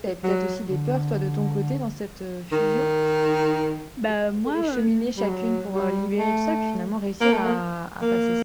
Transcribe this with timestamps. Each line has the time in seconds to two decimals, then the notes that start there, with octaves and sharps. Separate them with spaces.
0.24 F#3
0.70 D3
2.52 D#3
5.17 G3
5.28 F#3
5.73 G3
6.19 A3
7.21 A#3
7.33 A3
7.44 A#3
8.02 A#3